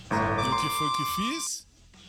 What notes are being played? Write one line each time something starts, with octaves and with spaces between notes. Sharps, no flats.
G1 A2 A#5
D6
C6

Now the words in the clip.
E o que foi que fiz?